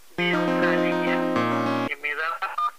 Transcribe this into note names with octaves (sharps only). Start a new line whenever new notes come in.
F3
D#4
C4
F3
D#4
D#4
C4
D#4
A#2
C#4
C#4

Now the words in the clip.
vi otra línea que me da